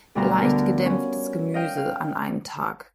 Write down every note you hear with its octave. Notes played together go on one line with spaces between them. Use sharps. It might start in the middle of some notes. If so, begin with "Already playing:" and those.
D2 B2 G3 F#4 F5 A#5
D3 B3 A#4
C#4
D#5 F5 G5
F5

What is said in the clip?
leicht gedämpftes Gemüse an einem Tag.